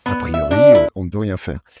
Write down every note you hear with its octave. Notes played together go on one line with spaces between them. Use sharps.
B3
E5
D4
E4